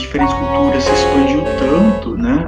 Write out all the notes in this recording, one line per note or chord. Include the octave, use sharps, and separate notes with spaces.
C#4 F#5 A#5 C#6
F#3 F4 G#4 C5 G#5
A3 C#5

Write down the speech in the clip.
diferentes culturas se expandiu tanto, né,